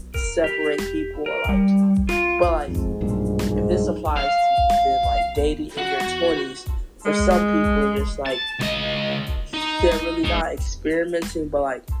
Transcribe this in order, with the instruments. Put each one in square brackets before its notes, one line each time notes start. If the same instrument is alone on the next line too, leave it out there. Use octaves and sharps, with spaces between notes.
[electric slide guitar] A#4
G4
A#4
G3
F4
[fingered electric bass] F2 [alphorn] G#2
[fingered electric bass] B1 G2 A#2
[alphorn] G#2
[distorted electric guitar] F5
F#4
[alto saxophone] G#3
[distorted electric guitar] A5
C#2 D#5
D#4
G#3 D#4